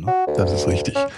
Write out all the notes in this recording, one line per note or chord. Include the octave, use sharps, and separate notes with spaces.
F#4
D2
C#4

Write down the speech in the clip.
Ne? Das ist richtig.